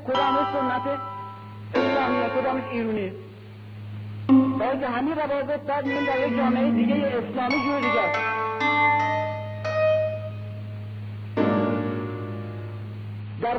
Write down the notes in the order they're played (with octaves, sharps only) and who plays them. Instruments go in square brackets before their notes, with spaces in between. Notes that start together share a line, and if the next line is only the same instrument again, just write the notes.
[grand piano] G4 B5 E6 G7
[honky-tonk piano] C4 F4 A4 C5 C#5
[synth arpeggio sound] C4
[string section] B4
A#3
G#2
[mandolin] C#6
D4
A3
D4
D#5
D#5
[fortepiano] A#2 F#3 G#3 A#3 D4 D#4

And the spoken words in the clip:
کدامش سنت اسلامیه کدامش ایرونی. باید که همین روابط بعد در یک جامعه دیگه اسلامی جور دیگه در